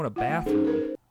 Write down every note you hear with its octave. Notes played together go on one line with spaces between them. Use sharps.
F4 F#5
A3
C#4 D#4 G#4 A4 C5
A#4 B4
C5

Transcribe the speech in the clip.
in a bathroom?